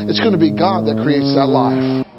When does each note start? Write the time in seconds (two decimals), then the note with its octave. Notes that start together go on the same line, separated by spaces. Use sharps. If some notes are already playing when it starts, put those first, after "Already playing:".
Already playing: G#2
0.69 A2
1.06 C#3
1.44 C3